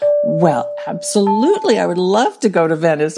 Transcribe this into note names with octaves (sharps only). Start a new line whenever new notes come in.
D5
A5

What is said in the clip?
well, absolutely. I would love to go to Venice.